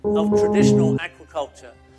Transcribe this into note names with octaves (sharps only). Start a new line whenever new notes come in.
G#3
G#3
C3